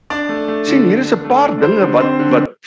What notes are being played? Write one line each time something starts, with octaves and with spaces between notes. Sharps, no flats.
D4 D5
A3
A3
D3
D4
D4
A3
D4
D5
G3 C5
D3
C4 C5
D3